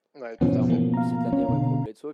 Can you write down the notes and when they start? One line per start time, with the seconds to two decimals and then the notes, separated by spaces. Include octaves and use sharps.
0.41 G#2 B2 E3 F3 B3 C#4
0.68 C#3 E3 A#3
0.94 F5 A#5
1.33 C#4
1.49 B2 D3